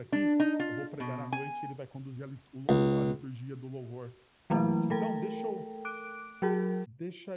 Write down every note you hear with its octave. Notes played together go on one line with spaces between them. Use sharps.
D4
D#4
F4
B2
G#5
C#2
E3 F#3 A3 A#3 E4
A3 A4 A#4 G5
D6 F#6 D7
F#3 F#4 G#4 A#4